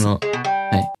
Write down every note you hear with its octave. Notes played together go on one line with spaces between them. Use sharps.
G#3
B2
G3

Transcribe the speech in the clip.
その、はい。